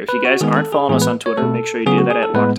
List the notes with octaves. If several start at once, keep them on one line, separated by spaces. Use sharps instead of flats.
B4
F#4
D#3 G#3 B3 G#4
A4
G#4
A2 E3 G#3 B3 G#4
B4
C#5
B2 A3 A4
C#3 F#3 B3 G#4
F#4
G#4
A4
A2 G#3 B3 B4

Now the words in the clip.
If you guys aren't following us on Twitter, make sure you do that at Locked